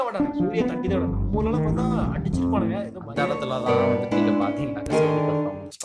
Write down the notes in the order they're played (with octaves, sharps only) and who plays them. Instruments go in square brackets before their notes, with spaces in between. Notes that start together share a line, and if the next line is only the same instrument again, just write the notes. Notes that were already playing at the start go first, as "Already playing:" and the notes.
[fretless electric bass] D4
F3
B3
F2
G1
D2
D#3
A1
B1
D#1
F2
A2
[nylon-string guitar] D2 C#5
G2 B2 B3 A#4 D5
G#3 B3 D4 E4
C#4
D3 D#3 G#4 A#4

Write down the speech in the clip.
மாட்டானு. சூர்யா தட்டி தான் நம்ம ஊர்ல பார்த்தா அடிச்சிருப்பானுங்க. அந்த இடத்துல தான் வந்துட்டு நீங்க பாத்தீங்கன்னாக்கா சைடு பெர்ஃபார்மன்ஸ்